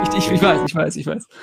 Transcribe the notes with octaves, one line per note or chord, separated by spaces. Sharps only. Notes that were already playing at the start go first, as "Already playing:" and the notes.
Already playing: G#3 D#4 G#4 B4
F#3 D4 F#4 B4